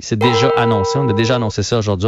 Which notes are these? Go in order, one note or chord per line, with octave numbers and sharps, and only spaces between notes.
A#4 G5 B5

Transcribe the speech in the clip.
C'est déjà annoncé. On a déjà annoncé ça aujourd'hui.